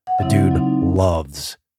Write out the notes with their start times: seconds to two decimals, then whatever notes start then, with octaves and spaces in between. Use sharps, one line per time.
0.07 F#5
0.19 C#3 F#3 C4 E4 E5
0.51 F#3 C4 D#4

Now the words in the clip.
The dude loves